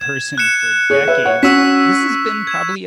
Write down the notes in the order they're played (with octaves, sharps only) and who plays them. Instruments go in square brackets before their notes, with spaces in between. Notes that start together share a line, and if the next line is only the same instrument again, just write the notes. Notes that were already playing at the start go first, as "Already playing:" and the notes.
Already playing: [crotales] G#6 E7
F#6 C#7 E7
[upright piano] G#4 C#5
B4 E5
C#5 F#5
[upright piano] C#4 F#4 [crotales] C#6 E6 B6 E7
[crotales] G#6 E7